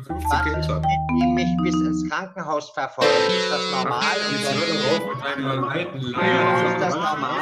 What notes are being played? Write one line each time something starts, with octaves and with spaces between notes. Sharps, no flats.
D#2
A5
F6
D#3
G5
B3
F5
F3
D#4
D#4
C4 D#4 A4 B4 C5
F#3
G#3
B4
A#2 F3 F#3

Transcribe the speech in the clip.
äh, 50 Was ist Eltern. mit dem mich bis ins Krankenhaus verfolgen? Ist das normal? Ach, Und jetzt hör doch auf mit deiner alten Leier. Das Ist das normal?